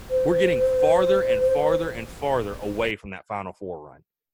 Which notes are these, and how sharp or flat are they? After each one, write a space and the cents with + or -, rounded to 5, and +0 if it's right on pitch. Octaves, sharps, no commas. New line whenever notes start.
C5 -20